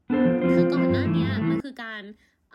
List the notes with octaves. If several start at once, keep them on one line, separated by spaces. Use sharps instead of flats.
B3 D4 A4 C5
F3
C4 F4 C5
F3
C4 F4 C5
G2
E3 A3
G2
E3 A3